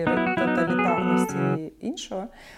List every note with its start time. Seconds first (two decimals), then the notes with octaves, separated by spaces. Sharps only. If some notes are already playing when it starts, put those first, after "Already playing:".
0.07 F#3 B3 D#4
0.17 E4
0.27 F#4
0.37 F#3 E4
0.41 B3
0.47 D#4
0.58 E4
0.67 F#3 B3
0.79 G#4
0.88 A4
0.98 F#3 B3
1.29 C#3 F#3 C#4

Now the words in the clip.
тоталітарності і іншого,